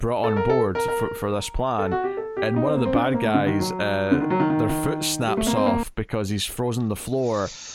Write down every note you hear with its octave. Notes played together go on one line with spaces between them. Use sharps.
A4
A#4
A4
A#4
A#4
A4
F#4
G4
A4
G4
D#4
C4
A#3
C4
D4
C4
A#3
A3
D3
D#3
F#3
D3
D#3
F#3
D#3
D#3
D#3
G3
A3
A#3
C4
A#3